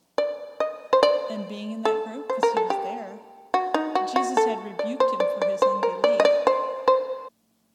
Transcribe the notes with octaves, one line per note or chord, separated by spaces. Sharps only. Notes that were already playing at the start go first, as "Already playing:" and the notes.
D5
D#5
C5
D5
A4
C5
A#4
A4
G4
F#4
D#4
F#4
F#4
A4
D5
C5
D5
D5
C5
A#4
D5
D#5
D5
C5
C5